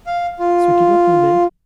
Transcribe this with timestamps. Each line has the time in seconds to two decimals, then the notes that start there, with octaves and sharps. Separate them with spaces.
0.06 F5
0.39 F4